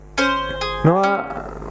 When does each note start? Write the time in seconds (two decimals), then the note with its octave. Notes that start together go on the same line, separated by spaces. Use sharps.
0.18 C#4 C5
0.61 G#4
1.04 C#4